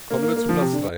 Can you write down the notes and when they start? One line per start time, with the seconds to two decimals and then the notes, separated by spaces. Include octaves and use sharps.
0.10 A#3
0.23 A#3
0.36 A#3
0.49 F3
0.61 C3
0.73 D3